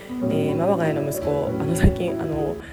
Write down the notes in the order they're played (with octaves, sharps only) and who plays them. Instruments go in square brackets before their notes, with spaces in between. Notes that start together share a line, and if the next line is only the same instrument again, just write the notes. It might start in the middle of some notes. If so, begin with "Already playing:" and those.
[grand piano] B3
A2 F#3 C#4
C#4
E4
D5
C#5
B4
A2 F#3 C#4
E4
G#4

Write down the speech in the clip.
えーまあ、我が家の息子あの最近あの